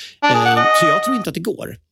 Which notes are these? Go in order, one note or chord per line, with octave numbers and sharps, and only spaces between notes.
D4
G#4
F#5
D#5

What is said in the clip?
Eh, så jag tror inte att det går.